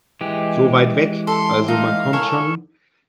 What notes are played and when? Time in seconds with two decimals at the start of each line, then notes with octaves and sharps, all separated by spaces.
0.21 E3 G#3 G4
1.27 A4 C6
1.68 D#4 F5
2.13 A4 A#4 C#5 G#5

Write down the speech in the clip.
so weit weg. Also man kommt schon